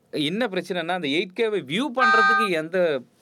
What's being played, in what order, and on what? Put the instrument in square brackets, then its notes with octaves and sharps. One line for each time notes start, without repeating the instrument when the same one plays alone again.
[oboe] G5 [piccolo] D#6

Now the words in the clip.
என்ன பிரச்சனைனா அந்த எயிட் கேவை வியூ பண்ணுறதுக்கு எந்த